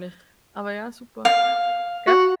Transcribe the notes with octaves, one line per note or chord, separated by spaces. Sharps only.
F5
F#4